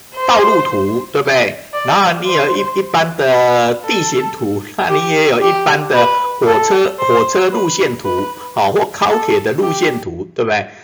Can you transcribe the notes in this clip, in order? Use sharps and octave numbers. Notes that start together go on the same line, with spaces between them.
C5
D5
C5
B4
A4
G4
G4
B4
A4
C5
B4
B4
A4
G4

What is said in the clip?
道路图，对不对？然后你有一一般的地形图，那你也有一般的。火车火车路线图，好或高铁的路线图，对不对？